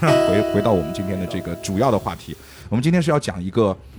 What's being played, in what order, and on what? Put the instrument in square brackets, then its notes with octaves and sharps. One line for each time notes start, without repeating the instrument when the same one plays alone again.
[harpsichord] E4 F#4 D#5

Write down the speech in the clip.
回回到我们今天的这个主要的话题，我们今天是要讲一个